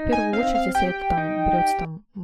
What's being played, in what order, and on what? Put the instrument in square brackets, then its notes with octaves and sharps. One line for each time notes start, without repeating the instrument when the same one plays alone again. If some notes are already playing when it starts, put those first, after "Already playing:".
Already playing: [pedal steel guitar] D#4
[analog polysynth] G#5
[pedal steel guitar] C4 [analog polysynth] F5
[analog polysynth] F5
[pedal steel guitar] G4 [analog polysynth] G5
[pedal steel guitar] D#4
G4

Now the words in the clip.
первую очередь, если это там берется там